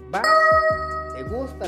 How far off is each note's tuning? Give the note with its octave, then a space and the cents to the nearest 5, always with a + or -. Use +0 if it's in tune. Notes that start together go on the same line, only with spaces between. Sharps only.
D#5 +30